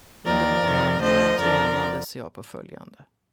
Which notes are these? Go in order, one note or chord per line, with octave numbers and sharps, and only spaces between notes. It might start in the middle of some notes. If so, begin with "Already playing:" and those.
D#2 D#3 A#4 D5
F2 C3 D#3
D2 D3 F3 C5 D#5
F2 D3 F3 A#4 D5